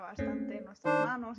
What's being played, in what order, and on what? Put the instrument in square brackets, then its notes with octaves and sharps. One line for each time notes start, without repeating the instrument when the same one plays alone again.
[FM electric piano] A3 C4 C#4
[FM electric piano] D#3 [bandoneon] D4 C5